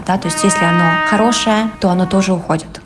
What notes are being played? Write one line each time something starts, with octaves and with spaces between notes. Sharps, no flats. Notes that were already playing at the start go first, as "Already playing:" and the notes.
D#4
F#4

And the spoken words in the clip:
Да? То есть если оно хорошее, то оно тоже уходит.